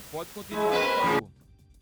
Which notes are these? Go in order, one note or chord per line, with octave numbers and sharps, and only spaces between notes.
G#3 E4
A#3 C4 B4
A2 C#3 F3